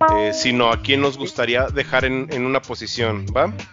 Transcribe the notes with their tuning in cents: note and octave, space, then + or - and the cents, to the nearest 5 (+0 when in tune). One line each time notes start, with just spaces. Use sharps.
D#4 +30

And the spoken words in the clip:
sino a quien nos gustaría dejar en, en una posición, ¿va?